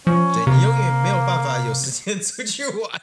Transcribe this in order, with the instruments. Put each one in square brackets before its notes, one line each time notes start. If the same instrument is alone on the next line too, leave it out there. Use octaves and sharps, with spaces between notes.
[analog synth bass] F3 [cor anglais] C#4
[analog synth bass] C3 [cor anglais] A#3